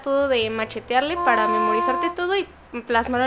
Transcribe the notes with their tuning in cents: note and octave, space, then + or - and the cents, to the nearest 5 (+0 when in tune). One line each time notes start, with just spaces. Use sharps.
F4 +0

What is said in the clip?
todo de machetearle para memorizarte todo y plasmarlo